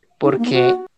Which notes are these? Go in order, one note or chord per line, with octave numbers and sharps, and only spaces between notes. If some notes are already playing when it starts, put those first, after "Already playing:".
D#4
G4
A#3
B3
F#4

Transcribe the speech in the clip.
Porque